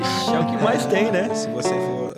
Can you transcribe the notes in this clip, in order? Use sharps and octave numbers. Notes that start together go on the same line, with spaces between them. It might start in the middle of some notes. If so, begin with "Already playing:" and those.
Already playing: F#3 C4
A#3
D3
A3
A3
F#3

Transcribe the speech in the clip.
Ixi, né? é o que mais tem, né? É, Se você for.